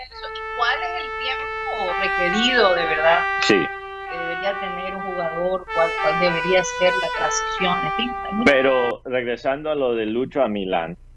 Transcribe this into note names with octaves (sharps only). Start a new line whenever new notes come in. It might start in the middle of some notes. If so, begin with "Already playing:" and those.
A4
G4
F#4
G4
G4
F#4
G4
G4
A4
G4
B4
B4
B4
A4
G4
G4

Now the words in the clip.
eso. ¿Y cuál es el tiempo requerido de verdad Sí, que debería tener un jugador? ¿Cuál, cuál debería ser la transición? En fin, hay muchas pero regresando a lo de Lucho a Milán,